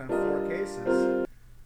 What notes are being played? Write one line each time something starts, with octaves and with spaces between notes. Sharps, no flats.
G3 D4 F4 A#4 D#5
G3 C4 F4 A#4